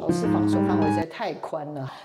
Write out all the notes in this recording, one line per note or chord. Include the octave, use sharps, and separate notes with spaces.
F3
G#2
G#2
G3
G#2
G#5